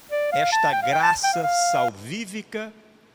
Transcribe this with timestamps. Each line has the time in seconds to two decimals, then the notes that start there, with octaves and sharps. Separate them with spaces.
0.11 D5
0.32 F5
0.52 A5
0.73 G5
0.83 F5
0.93 G5
1.03 A5
1.23 G5
1.33 F5
1.44 F5